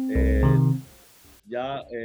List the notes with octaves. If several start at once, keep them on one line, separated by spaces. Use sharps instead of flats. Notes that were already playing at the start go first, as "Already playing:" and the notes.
Already playing: C4
C2
C3 D#3